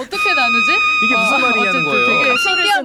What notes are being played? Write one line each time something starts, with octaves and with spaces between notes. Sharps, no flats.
D#6
D#6
F6